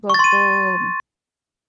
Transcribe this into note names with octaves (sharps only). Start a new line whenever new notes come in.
C6 C#6 A6 D#7